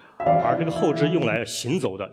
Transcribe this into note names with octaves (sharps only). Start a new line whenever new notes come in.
E5
E3 D5 F5
E4
E4
E3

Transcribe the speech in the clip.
而这个后肢用来行走的。